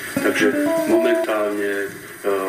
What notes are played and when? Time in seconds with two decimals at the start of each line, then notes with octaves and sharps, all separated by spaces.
0.17 C#4
0.40 C4
0.53 D4
0.66 E4
0.78 D#4
0.90 E4